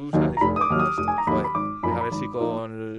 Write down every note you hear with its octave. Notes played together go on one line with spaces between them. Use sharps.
D#2 D#3 F#3
A#5
F1 B5
D#6
D6
D#2 D#3 F#3 F6
D#6
F1 D#6
G#5
A#5
D#2 D#3 F#3 B5
B5
G#1 D6
F#2 F3 A#3 D#4 B5
A#5
B5
G#1 B5
F3 A#3 D#4